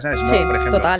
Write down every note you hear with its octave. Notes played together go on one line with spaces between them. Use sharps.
C#2 F#4 F5 D#6